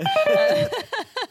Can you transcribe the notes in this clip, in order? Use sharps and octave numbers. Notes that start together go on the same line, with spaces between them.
G5
D#5
D5